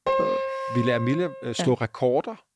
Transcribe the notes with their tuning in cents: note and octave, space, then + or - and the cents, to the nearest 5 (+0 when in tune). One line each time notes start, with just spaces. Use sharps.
C5 +30